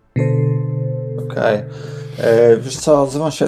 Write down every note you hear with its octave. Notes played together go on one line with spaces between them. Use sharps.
B2 D3 A4 C5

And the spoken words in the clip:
Okej. Okay. E, wiesz co, odzywam się.